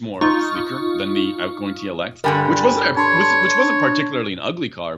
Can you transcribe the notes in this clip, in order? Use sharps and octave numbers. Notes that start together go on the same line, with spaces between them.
D#4 F4 C#6
G2 D3 G3 A#4 G5 G#5
D4 C#5 A5 B5 C6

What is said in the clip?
more sleeker than the outgoing TLX, which wasn't a, which wasn't particularly an ugly car,